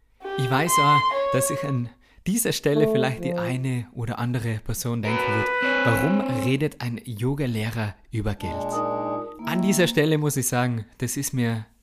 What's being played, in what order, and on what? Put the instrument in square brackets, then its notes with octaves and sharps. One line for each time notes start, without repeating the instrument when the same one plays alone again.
[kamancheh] G4
C6
C#5
[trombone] A3
F3
[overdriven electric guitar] F#4 A#4 [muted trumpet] B4
[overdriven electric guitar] C4 C#5
[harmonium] A#2 G#3 D4
[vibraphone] D#4 A#4 D#6
[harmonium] D#3 E4 [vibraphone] A#3